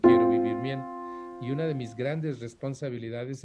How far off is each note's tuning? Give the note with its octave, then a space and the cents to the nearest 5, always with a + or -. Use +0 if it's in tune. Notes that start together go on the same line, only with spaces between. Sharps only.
C4 +0 F4 +0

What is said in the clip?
quiero vivir bien. Y una de mis grandes responsabilidades